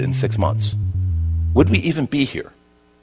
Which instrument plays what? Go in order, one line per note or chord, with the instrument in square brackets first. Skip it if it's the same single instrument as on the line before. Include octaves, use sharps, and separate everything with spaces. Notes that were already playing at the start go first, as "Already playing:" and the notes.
Already playing: [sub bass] C3
A2
F#2
A2
G#2
G#2
F#2
F#2
E2
F#2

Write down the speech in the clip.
in six months? Would we even be here?